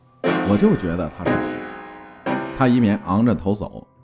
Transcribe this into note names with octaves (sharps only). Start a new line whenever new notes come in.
G#1 G#2 F3 A3 C4
B1 B2 G#3 C4 D#4
C#2 C3 E3 G3 C4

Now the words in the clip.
我就觉得她是鬼。她一边昂着头走，